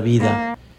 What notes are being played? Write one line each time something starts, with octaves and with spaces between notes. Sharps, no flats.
A#3